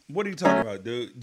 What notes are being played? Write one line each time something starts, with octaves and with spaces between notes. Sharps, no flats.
F#3 A3 C#4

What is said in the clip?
What are you talking about, dude?